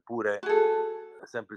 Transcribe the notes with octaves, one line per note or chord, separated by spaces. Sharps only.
F#4 G#4 A4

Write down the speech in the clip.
pure sempre